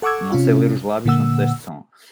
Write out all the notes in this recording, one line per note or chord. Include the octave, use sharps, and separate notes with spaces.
A4 F#5 C#6 D6 E6 G#6
C3 C#4 F4
A#2 D3 A#3 F#5 E6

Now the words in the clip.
não sei ler os lábios, não puseste som.